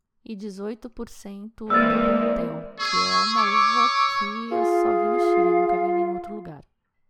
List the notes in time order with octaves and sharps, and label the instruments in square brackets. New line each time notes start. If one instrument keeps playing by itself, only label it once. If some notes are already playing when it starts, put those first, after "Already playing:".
[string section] E3 G#3 C4 [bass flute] A#3 [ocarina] D5 [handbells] E6 F6 A6
[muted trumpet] G#4 [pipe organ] C#6 E6
[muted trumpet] C#5 [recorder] D6
[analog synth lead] F4 [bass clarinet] G#4 [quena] F5